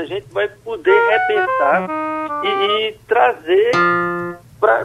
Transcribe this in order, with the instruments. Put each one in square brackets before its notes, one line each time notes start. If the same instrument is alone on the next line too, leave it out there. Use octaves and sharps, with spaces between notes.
[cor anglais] A#4
F#5
F#4
C5
F#3
D#4
D4
G4
D#5
[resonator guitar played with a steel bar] F3